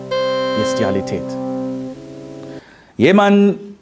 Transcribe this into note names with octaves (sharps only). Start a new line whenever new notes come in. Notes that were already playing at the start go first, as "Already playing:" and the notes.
Already playing: C3 G3 C4
C5
C#3 G3 C4 E4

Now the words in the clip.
Bestialität. Jemand,